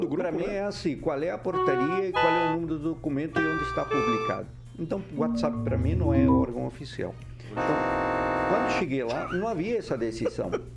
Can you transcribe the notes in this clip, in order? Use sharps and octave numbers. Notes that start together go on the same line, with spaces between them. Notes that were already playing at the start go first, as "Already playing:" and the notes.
F#4
B4 D#5 G#5 A5 B5
G4 D6
A4 D6
A#3
D5
A2
E2
B2
E4
C4
B5
E2 A#3 C4 D#4 F#4 A5